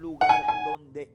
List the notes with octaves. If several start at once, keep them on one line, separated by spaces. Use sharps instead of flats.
F#5
G#5
G#5